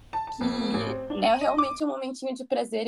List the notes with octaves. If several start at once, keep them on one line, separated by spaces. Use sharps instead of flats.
A5
A5
F2
A1
C4
D4
D#7
D#5
D6